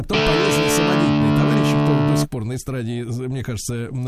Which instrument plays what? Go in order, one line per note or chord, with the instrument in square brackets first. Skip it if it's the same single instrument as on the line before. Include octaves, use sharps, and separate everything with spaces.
[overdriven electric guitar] D3 A3